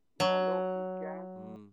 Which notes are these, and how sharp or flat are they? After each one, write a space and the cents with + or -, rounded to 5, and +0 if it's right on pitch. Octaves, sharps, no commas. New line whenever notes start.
F#3 +5